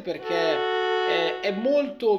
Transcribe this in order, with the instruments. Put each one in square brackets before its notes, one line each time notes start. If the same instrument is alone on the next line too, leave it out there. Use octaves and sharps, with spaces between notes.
[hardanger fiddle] F#4 [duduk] A4